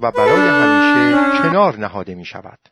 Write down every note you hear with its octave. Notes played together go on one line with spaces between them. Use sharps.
B4
A4
D4
C#4